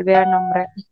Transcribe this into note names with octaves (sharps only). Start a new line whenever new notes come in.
F#5